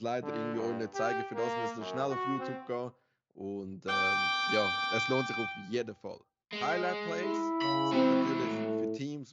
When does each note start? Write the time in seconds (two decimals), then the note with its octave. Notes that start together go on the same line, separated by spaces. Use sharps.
0.23 D3
0.55 G2
0.95 G4
1.34 A#3
1.78 F#2
2.10 F#4
2.39 C4
3.88 G5 D6
6.52 G#3
7.18 E4
7.62 C#3 B5
7.92 G#3 C4 F#4
8.39 A2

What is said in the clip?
leider irgendwie euch nicht zeigen. Für das müsst ihr schnell auf YouTube gehen. Und ähm, ja, es lohnt sich auf jeden Fall. Highlight Plays sind natürlich für Teams